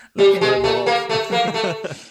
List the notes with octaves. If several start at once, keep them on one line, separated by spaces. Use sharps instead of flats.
G3
G#3
A3
A#3
A3
A#3
A3